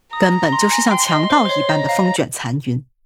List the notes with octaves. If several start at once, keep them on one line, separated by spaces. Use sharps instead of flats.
A#5 D#6
C6
G#5
G5 C6
D#5
C5
C5
C#5
D#5 A#5
F5